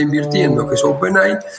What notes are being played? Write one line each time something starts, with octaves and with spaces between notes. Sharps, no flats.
D3
C#5